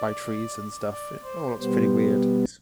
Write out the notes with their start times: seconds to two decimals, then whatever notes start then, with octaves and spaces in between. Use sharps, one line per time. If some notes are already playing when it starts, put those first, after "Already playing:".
Already playing: D5
0.91 D5
1.24 C5
1.58 B2 G3 B3 C5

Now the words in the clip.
by trees and stuff. It all looks pretty weird. It's